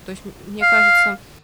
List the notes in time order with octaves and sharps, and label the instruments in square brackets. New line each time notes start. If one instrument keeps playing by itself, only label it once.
[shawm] F5